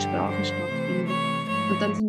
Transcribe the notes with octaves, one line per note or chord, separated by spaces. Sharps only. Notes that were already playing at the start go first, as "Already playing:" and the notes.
Already playing: G2 D3 F3 G4
C5
C3 E3 A3
C#5
G#2 F3 A3 C#5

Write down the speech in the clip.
Sprache stattfindet. Und dann sind